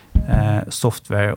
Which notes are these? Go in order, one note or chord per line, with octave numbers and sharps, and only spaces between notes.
G#3
C#3